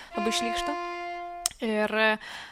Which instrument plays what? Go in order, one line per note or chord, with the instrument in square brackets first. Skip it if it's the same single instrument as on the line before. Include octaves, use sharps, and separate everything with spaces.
[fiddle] F4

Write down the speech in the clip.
labai šlykštą. Ir